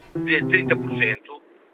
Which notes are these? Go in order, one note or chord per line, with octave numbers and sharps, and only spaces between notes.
E3
C3
B2
B2